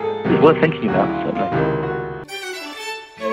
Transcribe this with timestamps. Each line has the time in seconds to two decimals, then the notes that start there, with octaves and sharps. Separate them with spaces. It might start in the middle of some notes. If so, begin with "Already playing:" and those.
Already playing: G#2 F3 G#4 A4
0.24 E2 C3 D#3 F#3
0.87 D2 C#3 F#3 F#4
0.99 E4
1.09 F4
1.35 F4
1.51 C#2 C3 D#3 E4
1.83 F#4